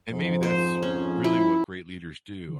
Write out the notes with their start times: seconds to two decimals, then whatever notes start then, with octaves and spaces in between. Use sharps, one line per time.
0.11 F2 G#2 F3
0.43 C5
0.83 C#4
1.24 E4